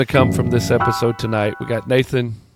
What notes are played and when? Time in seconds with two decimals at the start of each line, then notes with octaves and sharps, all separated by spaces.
0.14 A1 F#2 B6
0.80 G5 B5 C#6 E6 F#6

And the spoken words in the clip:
to come from this episode tonight. We got Nathan